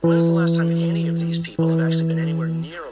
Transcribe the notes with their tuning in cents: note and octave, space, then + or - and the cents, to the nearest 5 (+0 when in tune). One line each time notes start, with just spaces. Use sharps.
E3 +25
E3 -15